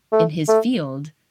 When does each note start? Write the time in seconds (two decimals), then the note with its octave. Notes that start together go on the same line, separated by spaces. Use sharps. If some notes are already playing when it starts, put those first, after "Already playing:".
0.12 A3
0.48 A3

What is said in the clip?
in his field